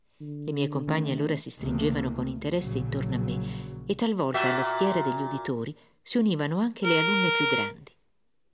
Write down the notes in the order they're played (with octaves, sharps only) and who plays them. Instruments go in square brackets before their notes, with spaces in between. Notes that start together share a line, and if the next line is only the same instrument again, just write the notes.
[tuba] D3
[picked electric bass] D#3 A3 C#4
[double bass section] C#2 C3 D#3 E3 A3 A#3
A#1 A#2 C#3 F#3
[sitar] A#2 F#4 E5
[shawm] A#4